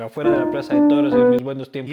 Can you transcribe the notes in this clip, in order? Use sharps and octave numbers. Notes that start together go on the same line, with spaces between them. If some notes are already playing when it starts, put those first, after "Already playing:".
F4
D#4
D4
B3